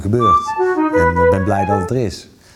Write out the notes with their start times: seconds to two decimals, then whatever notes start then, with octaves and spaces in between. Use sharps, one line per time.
0.20 D6
0.45 A5
0.58 F#4
0.75 D#4
0.92 B4
1.14 B4
1.33 C#5
1.56 G#5
1.69 A4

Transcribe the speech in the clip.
gebeurt. En uh, ben blij dat het er is.